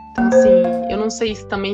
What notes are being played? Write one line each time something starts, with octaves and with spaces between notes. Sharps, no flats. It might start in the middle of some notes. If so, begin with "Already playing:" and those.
A#3
C5
F5